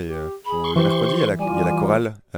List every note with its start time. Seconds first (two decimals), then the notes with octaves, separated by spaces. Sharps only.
0.07 G4
0.45 G#4 B5
0.64 C6 C#6
0.76 E3 G4 C5
1.39 G3 F4 G#5